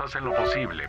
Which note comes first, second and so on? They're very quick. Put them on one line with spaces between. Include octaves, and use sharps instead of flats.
F#4 E5 D5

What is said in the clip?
hacen lo posible